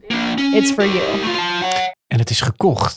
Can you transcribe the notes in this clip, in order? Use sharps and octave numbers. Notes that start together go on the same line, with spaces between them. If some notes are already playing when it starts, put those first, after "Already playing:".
A#3 D4
C#4
G4 A#4
A3 F4
F4 A5
C#5 F#5